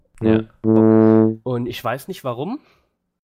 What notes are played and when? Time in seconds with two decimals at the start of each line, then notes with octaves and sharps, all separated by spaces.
0.23 A2
0.65 A2